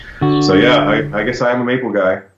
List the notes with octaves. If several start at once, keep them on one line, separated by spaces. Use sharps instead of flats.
D3 F#4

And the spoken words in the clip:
so yeah, I, I guess I am a maple guy.